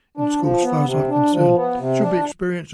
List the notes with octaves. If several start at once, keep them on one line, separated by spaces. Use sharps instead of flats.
D4
F3
B3
C3
D4
F3
B3
C3
D4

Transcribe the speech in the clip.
in schools, as far as I'm concerned, should be experienced.